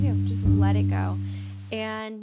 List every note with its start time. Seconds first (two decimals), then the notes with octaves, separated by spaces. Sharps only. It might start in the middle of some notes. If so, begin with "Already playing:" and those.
Already playing: G2
0.45 G2